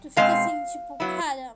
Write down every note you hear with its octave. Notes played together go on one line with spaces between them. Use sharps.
B2 G#3 C4 F5
F#3 B3 E4